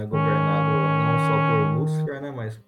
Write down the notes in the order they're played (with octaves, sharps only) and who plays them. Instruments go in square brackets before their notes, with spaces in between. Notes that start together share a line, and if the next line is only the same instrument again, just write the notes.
[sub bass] D#3 [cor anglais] C#4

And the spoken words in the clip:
é governado não só por Lúcifer, né? Mas